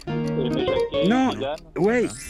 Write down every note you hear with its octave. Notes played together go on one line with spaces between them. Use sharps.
D#3 A#3 F4
C#4
D#4
F#4
C5
A#4
C#5
F5